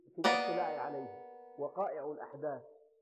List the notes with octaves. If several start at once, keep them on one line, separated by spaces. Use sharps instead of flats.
A#3 B3 D5 D#5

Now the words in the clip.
في الاطلاع عليها. وقائع الأحداث